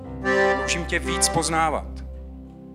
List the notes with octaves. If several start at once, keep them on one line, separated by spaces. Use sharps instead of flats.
G3 C4 G4 D5
G3 C4 G4